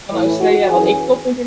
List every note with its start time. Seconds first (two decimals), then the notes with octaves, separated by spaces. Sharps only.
0.11 A2 E3
0.40 F#4
0.69 F#2 E3 G#4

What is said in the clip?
van Australia, wat ik tof vind in